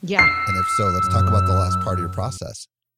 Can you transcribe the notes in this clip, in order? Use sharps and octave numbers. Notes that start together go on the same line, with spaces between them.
E6 C7
F#2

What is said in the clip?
Yeah. And if so, let's talk about the last part of your process.